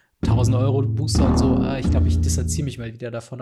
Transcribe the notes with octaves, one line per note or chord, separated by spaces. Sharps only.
F2 A2
D#1 C4
A#1 E2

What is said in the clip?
1000 Euro Booster und so, äh, ich glaube, ich distanziere mich mal wieder davon.